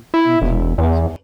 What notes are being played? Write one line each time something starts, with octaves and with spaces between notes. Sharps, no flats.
E4
E1
E2